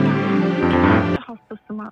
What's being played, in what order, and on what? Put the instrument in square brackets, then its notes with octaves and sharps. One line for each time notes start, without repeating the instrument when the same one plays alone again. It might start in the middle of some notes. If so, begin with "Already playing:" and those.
Already playing: [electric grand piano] A2 [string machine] D3 G3 C4 G4
[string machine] F3 D4 G4
[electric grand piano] F2
F2
G2
A2